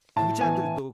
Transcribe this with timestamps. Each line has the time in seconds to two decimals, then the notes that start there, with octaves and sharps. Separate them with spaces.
0.16 A2 A5
0.41 E3 B3 G#5